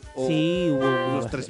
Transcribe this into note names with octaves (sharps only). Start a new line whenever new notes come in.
C5
F4 G4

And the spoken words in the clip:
o sí, hubo unos bastante.